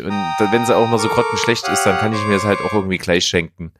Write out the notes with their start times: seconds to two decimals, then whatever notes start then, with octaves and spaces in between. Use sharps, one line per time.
0.10 G5 A#5 D#6
0.98 A4 A#4 C#6 D6
1.63 G4 C#5 F5 F#5 D#6
2.12 C5 C#5 C#6 D6